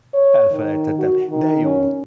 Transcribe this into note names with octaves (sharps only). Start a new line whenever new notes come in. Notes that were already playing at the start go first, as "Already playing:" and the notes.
C#5
D#3
F#4
D#3
C#4